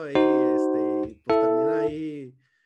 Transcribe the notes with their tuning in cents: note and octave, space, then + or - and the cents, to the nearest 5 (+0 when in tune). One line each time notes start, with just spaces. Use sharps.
D#4 +0 F#4 +30 C5 +0
E4 +0 A4 +0 E5 +20